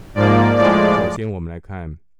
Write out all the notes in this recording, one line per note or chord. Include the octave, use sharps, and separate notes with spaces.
G#2 F3 A#3 D5
A2 F3 G#3 D5